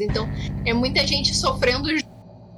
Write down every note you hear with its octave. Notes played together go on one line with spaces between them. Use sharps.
G1 C2 A2